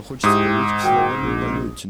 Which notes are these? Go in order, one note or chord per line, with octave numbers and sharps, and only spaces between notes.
G#2 E4 G4 D#6
D#3 F#4 G5
A#1